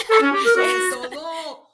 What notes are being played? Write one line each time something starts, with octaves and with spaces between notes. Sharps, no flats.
A4
C#4
G4
A#4
F#4